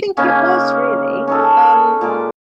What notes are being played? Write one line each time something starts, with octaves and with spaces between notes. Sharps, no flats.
C#3 A#3 C#4 D#4
C#4 D#4 A4
A#2 G#3 D6